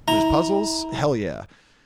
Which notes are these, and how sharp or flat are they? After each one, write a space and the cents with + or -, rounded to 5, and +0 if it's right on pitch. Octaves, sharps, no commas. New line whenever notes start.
E4 -35 A#5 +0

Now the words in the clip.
there's puzzles. Hell yeah.